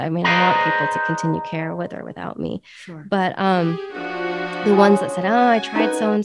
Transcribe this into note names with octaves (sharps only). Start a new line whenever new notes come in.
G#4 B4 C5 D5 D#5 A#5
G4 G#4
F3 D4 F#4 F#5
G#3 C#4 G#4
F#4 G#5
D#4 B4 D5 F#5